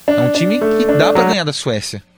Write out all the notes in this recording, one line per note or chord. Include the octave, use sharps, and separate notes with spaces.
D4
D4
A3
D4
F#3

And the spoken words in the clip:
É um time que dá para ganhar da Suécia.